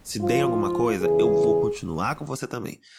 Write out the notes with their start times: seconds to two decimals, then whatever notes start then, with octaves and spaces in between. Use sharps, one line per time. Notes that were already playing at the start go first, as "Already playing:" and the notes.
0.21 G#2 F3 F4
1.00 E2 C#3 E3 G#4